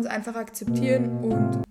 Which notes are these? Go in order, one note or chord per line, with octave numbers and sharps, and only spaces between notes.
B2 A#3
A2 C3 G#3 F4 F5